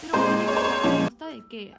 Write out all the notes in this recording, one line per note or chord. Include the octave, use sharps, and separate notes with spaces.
A#2 G#3 C4 C5
C#5
C5
C#5
A#2 F3 G#3 C#4 C#5